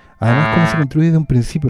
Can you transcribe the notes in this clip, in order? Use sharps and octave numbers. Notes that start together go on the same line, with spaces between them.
A2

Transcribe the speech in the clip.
Además, cómo se construye desde un principio.